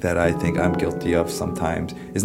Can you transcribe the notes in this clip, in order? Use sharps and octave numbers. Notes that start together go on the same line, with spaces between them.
D3 E3 F3 E4 G#4
D3 E3 F3 C4
D3 F#3 C#4 F4 B4 F#5
G#4
G4
F#3 B3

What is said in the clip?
that I think I'm guilty of sometimes is